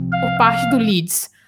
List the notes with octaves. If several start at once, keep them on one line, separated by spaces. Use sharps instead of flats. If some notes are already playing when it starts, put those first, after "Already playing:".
Already playing: C2 C3 F3 C4
F5
F5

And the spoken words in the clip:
por parte do Leeds.